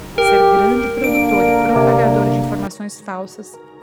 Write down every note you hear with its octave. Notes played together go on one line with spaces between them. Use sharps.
G4 A#4
D3 A#3 D4 A#4 D7
C3